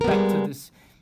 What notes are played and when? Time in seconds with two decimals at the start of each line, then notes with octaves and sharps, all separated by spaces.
0.01 A#4
0.04 B3
0.08 G3
0.11 G#3